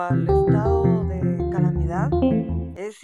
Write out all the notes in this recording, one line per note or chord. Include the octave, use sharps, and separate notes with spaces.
C3 E3
D2 G4
C3 E3
E2 G4
C3 F3
E2
C3 F3
D2 F4
D3 F3
D2
D3 F3
E2 F4
C4
E3 A3
E2